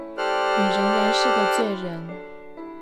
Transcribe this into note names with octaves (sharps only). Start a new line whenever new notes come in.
G4 A4 C5 D5 F6 F#6